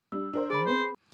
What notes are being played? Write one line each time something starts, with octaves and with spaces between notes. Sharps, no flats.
G3 D4 E6
D4 A#4 C5
G#4 D5 B5
B3 C4 C5